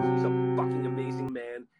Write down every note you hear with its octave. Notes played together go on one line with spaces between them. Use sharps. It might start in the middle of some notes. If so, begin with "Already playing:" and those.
Already playing: C3 F#3 G5